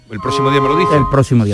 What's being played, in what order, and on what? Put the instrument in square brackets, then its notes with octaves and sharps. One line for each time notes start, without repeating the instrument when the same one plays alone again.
[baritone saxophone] C#3 [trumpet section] D#5 C6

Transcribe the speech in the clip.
El próximo día me lo dice. El próximo día.